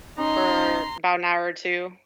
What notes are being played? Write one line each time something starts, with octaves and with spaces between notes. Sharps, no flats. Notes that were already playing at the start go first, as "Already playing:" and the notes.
C#4 D#4 A#5 C6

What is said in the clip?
for about an hour or two.